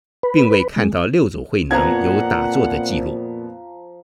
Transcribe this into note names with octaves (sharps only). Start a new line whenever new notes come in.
B4
G#3
F2 A#2 F3 B3 F#5 A#5 G#6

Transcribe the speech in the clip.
并未看到六祖慧能有打坐的记录。